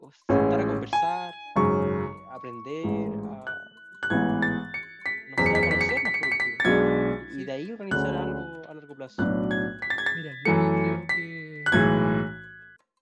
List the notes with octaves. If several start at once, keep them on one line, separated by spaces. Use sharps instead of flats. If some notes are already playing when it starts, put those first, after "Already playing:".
A1 A2 G#3 C#4
G#5
G#1 F#2 C#3 C#6
A1 G#2 G#3
F#6
F#6
A1 G#2 E3 B3 G#6
A6
C#7
B6
F#1 E2 C#3 B6
C#7
B6
C#7
B6
C#7
B6
C#7
B6
C#7
B6
C#7
B6
A6
B1 B2 G#3 D4 G#6
D2 D3 G#3 C#4 F#6
B1 A2 F#3 B3 D4 F#6
G#6
B6
A6
G#6
A6
F#2 E3 A3 C#7
B6
F#6
B1 A2 E3 G#3 G#6